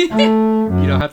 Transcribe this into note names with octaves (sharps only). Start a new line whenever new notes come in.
A3
F#2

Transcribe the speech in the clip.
You don't have